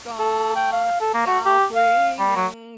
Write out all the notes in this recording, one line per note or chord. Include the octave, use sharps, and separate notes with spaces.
A4
G5
F5
A4
A#3
F#4
G4
F5
G3
F#3